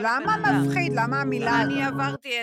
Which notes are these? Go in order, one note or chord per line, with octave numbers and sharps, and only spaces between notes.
E3 G6
C#3
G#3
G#3
G#3
G#3
C#3 F#6
C#3 G6
C#3
C#6